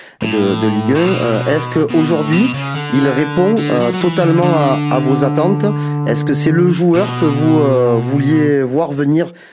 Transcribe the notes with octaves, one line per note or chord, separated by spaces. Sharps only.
A2
A2
B2
B2
A2
B2
C#3
D3
D3
F#3
F#3
E3
D3
D3
B2